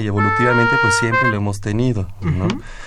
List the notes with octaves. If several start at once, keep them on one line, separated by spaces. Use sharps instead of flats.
A4
A#4
C5
C5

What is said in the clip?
Y evolutivamente pues siempre lo hemos tenido, ¿no?